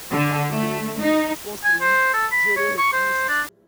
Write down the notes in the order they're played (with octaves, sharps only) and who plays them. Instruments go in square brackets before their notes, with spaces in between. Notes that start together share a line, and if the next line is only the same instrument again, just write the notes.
[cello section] D3
A3
D#4
[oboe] G#5
C5
A4
B5
C#5
C#6
C5
D4